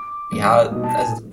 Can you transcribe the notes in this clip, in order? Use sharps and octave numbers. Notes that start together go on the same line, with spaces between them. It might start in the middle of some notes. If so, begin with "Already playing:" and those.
Already playing: D6
G2 E3 G#3
B2 G3 A#3 D#4 D#6
A5
G#5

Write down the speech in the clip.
ja, also